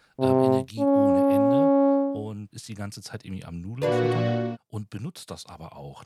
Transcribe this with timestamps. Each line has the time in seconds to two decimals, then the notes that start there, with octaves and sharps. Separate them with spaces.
0.20 C3
0.79 C#4
3.82 A#2 A#3 D4 F#4 B4